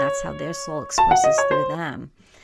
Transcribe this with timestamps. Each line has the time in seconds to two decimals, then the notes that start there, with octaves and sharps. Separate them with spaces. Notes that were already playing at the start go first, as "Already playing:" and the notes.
Already playing: C#5
0.98 A5
1.11 F#5
1.24 D#5
1.38 C#5
1.51 C5